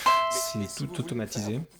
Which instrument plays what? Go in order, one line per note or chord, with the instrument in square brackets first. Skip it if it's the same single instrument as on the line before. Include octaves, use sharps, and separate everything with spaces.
[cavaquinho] E5 C6